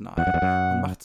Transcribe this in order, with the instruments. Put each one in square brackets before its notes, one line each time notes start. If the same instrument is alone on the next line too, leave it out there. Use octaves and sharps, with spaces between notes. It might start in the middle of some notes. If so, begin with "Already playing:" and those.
[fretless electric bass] E2 [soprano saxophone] F#5
[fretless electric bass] F#2
E2
F#2